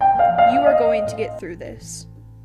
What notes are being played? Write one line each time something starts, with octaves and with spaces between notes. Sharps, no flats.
G5
F5
F5
D#5